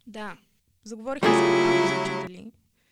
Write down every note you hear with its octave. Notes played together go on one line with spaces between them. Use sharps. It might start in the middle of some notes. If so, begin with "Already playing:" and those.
C#3 F#3 G3 A3 E4 F4 G#4